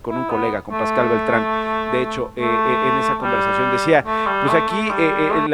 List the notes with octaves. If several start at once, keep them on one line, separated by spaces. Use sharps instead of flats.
E4
B3
A3
A3
G3
A3
G3
A3
A3
G3
A3